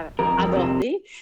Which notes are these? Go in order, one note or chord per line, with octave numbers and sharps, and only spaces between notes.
F2 A#4
F2
C3